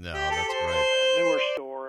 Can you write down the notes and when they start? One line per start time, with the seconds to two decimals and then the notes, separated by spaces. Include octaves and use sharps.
0.13 G4
0.31 A4
0.49 C5
0.66 C5
1.37 D5